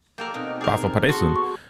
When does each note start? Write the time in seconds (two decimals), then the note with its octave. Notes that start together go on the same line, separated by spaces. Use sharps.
0.18 A#3 A4 A#4 D5 G5
0.34 B2 C4 D#4 A#5
0.61 G#4 A#4 C5 D5
1.09 F#4 G#4 A4 C6
1.36 B3 C#6